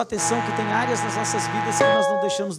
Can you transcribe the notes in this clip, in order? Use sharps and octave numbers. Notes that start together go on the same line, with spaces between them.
A#2 E3 G#5
C#5